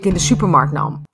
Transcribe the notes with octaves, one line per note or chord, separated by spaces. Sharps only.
D3 C4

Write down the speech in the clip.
ik in de supermarkt nam.